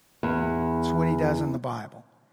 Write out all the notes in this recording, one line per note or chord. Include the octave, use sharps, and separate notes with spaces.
E2